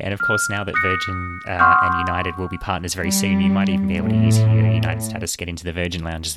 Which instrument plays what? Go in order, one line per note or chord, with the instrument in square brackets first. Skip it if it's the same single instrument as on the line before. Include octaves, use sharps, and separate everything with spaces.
[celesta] F6
D#6 F#6 A#6 C#7
F#5 C6 C#6 D#6 F6 G6
[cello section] G3
A2